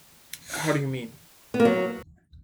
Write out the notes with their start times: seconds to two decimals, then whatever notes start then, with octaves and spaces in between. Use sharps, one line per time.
1.54 B3
1.60 A#3
1.65 F#3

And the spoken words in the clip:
How do you mean?